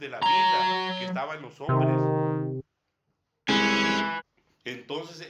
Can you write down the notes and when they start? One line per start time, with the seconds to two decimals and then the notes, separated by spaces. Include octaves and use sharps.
0.22 F#3 A#5
1.69 C3 D#3
3.49 C2 G#3 C#4 B4 G#5